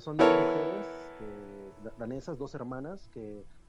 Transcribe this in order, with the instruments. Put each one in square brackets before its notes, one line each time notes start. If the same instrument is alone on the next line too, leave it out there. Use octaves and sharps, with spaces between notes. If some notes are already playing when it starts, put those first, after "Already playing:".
[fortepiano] E3 B3 E4 A4 A#4 C#5